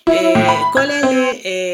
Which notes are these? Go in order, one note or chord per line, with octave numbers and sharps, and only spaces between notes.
E4
A2
B5
G#6
C4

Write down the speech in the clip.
כל אלה